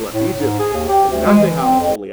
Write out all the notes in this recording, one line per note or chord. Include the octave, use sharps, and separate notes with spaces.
A2
G#2
G#4
D#2
G4
D2
G#3
E3
C4
F2